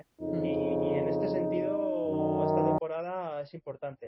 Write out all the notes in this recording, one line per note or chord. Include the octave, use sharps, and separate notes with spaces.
F2 C#3 D#4
F#2 D#3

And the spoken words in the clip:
¿eh? Y, y en este sentido, esta temporada es importante.